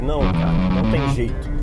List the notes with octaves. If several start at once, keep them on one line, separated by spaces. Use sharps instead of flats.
F#2
E2
E2
F#2
F#2
A2
C#3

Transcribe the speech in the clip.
Não, cara, não tem jeito.